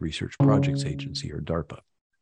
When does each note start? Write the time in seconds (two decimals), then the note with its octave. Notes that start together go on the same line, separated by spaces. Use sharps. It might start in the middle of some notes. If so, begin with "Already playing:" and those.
0.40 C#3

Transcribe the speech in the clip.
Research Projects Agency or DARPA.